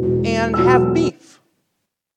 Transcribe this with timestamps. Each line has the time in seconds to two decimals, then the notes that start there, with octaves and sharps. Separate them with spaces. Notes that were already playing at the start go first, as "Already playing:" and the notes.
Already playing: E1 E2 B2 F#3
0.54 B2 F#3 E6